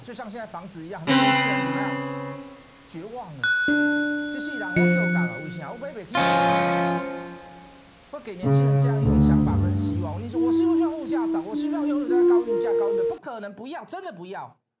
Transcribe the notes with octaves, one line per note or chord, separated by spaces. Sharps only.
C#3 C4 B4
F#6
D4
F3 C#7
F3 C#4 F4
C#3
D2
G2
E4
E4
D4
F4
A#4